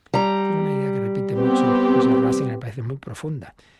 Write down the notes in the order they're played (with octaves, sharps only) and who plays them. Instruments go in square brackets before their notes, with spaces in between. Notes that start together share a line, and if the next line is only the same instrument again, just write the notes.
[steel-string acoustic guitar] G3 A#5
[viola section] B3 C4 G4